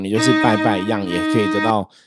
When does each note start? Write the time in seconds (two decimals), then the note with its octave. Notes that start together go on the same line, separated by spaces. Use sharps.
0.16 D#4
1.08 D#4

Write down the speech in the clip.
你就是拜拜一样，也可以得到